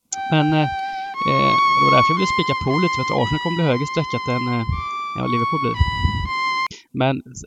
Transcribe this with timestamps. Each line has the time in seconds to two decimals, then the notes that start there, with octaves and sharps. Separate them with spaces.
0.14 G5
1.16 C#6
2.19 C6
2.70 C6
3.21 B5
3.73 C6
4.75 D6
5.25 C#6
5.77 B5
6.28 C6